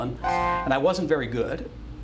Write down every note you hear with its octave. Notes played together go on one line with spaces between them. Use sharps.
F3 F#5 G5 C6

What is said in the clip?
And, and I wasn't very good,